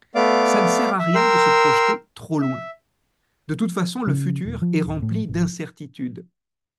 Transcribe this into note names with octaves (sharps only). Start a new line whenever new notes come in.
A3 B3 D5 F5 D6
E5
A#4 G5 C6 E6
E5
C#3
D#1
F3
D1
A2
G#1